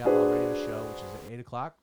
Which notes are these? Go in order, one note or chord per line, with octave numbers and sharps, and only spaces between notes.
D4 F#4 G#4 B4 C5